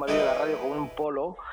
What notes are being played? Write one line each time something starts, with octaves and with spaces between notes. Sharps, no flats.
D#4 E4 G4 G#4 B4 D#5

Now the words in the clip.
Madrid de la radio con un polo